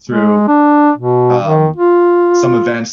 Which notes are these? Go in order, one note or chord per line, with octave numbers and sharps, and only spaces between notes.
G#3
D4
B2
D#3
F4